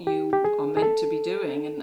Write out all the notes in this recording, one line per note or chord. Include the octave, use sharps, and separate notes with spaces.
G4
G4
G#4
G#4
A4